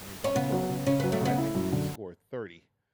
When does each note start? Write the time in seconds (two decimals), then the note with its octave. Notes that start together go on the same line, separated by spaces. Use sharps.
0.24 C#4
0.35 C#3 B3
0.52 F#3
0.69 C#3
0.87 C#3 C#4
1.00 F#3 B3
1.12 A3
1.21 C#3 B3
1.38 E4
1.55 F#2
1.72 D3